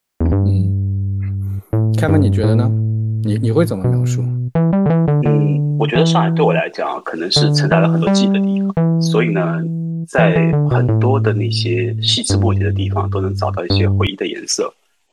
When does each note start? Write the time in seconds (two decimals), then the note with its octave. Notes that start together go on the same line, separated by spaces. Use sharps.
0.21 E2
0.32 G2
1.73 A2
2.09 G2
2.44 A2
3.84 B2
4.55 E3
4.73 G3
4.86 D3
4.90 E3
5.08 D3
5.26 D3
5.95 E3
7.36 D3
7.71 E3
8.07 G3
8.77 E3
10.18 E3
10.36 E3
10.53 D3
10.71 B2
10.89 A2
12.30 G2
13.70 G2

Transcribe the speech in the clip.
嗯嗯，开门你觉得呢？你你会怎么描述？嗯，我觉得上海对我来讲，可能是承载了很多记忆的地方，所以呢，在很多的那些细枝末节的地方，都能找到一些回忆的颜色。